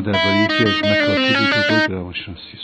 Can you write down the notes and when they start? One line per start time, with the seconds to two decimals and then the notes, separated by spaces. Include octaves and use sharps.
0.14 E4
0.49 D#4
0.66 D#4
0.83 D#4
1.00 D4
1.17 C4
1.35 C#4
1.52 D4
1.69 D#4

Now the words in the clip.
درباره یکی از مکاتب بزرگ روانشناسی